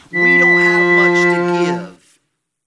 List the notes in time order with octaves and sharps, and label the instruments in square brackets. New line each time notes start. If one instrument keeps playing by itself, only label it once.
[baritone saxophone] F3 [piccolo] B6